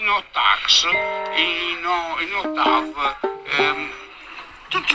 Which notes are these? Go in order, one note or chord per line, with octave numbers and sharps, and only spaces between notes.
G3 G4 A4 D#5 A#5 C7
D#4
D#4 G4 A5
G#5
G4 A4
G4 G5 A#5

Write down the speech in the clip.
Notax, i, no, i Notav, ehm, tutti